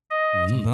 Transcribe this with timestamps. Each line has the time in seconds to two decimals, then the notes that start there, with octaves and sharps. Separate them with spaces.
0.11 D#5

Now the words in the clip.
Som den Mm.